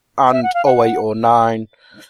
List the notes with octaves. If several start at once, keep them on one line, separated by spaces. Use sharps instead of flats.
E5
F#5
F5
F#5